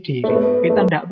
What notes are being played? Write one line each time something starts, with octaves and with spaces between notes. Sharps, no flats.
A3
B3
A3